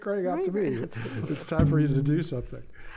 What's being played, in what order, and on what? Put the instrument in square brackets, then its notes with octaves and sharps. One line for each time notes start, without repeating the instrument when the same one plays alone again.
[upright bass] D3 C#4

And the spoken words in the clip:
crying out to me? it's time for you to do something.